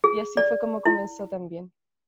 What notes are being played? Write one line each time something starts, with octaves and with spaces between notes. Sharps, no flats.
G#4
D5
E4